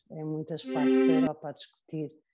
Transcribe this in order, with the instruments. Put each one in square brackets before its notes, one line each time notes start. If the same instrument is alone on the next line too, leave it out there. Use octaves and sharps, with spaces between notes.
[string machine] C4 G4